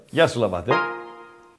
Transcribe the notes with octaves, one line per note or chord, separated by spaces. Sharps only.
F4 A#4 G#5 A#5 C6 D#6